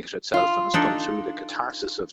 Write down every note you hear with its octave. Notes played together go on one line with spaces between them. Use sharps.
F4
D4 D#4 A4